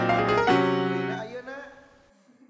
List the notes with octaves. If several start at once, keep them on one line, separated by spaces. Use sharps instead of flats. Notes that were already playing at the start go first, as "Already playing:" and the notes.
Already playing: A#2 F#3 C4 D#4
F5
G#4
G#4
A#4
C3 F#3 C#4 F#5